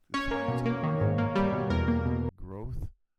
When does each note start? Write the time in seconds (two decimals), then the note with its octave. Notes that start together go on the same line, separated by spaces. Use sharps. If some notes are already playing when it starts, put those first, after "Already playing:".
0.14 C#4 C#5
0.31 A#3
0.48 B2
0.66 A#3
0.83 D#3
1.01 G#2
1.18 A#3
1.35 G3
1.53 B2
1.70 E2 A#4
1.88 A#3
2.05 B2